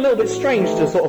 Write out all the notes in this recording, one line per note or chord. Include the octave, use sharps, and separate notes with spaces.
A1 A2 F#4
D#3 E3 A3 D#4 G4